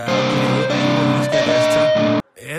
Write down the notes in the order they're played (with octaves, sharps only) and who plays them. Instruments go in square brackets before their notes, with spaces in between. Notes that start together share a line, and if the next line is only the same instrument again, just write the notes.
[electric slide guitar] C3 G3 A#3 D4 C5
C3 G3 A#3 D4 D5
A#2 A3 D4 D#5
D5
D#5
A#2 A3 D4